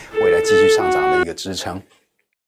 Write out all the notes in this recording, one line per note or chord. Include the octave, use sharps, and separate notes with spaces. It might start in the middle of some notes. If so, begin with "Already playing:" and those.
A4
A4
F#4